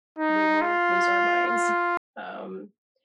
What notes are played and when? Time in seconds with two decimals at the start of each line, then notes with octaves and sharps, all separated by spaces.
0.19 D#4
0.61 F4
1.48 F4